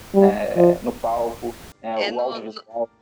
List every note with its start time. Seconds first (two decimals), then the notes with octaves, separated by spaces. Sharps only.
0.14 G3
0.56 F3